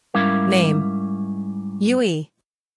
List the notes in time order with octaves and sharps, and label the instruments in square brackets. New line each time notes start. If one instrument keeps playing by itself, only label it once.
[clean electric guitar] G#2 G3 C#4 E4 A#4 F5